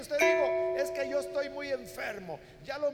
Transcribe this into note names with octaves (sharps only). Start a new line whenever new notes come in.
F#4 E5 C#7 D7